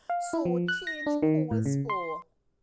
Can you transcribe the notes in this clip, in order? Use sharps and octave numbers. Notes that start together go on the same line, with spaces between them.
F5
E4
F3
F#6
A#6
D4
D#3
A2
C#3
C6